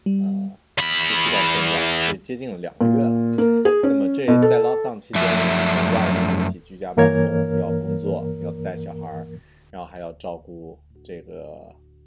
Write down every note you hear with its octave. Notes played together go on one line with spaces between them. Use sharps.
G3
E2 B5
A#2
A#3
G#4
C#4
B2
A4
F#2 F3 A3 E5
G2 E3 A#3 A#4 C#5 G#6